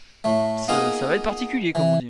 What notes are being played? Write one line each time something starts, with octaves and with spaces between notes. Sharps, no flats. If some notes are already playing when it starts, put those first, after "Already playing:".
A2 A3
A#3 B3 D#4 F4 G#4 A#4
E3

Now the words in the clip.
Ça, ça va être particulier, comme on dit.